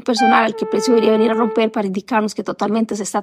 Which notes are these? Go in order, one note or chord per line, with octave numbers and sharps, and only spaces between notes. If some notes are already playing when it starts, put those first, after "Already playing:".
G5
A4